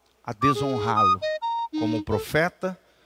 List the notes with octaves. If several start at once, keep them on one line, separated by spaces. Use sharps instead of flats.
D6
G#4
D#6
D#5
A#5
D#4
A4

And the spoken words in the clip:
a desonrá-lo como profeta